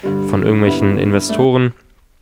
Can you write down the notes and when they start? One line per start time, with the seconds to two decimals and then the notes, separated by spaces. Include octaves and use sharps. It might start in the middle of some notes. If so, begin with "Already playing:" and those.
0.03 G2 D3 G3
0.66 G2 D3 G3 B3 E4
1.28 A3 D4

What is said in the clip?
von irgendwelchen Investoren.